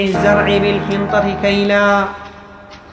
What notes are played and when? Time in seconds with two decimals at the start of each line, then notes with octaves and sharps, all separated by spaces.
0.14 D#2 D#3 G#3 F5
1.09 F#5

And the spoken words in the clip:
الزرع بالحنطة كيلا.